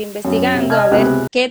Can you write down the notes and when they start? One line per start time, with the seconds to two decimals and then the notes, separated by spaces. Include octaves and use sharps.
0.25 F#2
0.55 C3
0.70 D#5 A5 F6 G#6
0.91 C#2 C3 B3 G4 G#4 F#6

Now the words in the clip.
investigando a ver qué